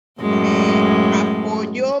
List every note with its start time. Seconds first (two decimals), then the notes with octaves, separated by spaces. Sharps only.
0.20 F#2 A2 G#3